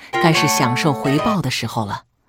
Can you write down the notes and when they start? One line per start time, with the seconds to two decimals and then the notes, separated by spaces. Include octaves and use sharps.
0.13 F4 A#4 G5
0.33 A3 C#5 F#5
1.04 A3 D#4 F#4 E5
1.18 A2 D#5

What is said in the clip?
该是享受回报的时候了。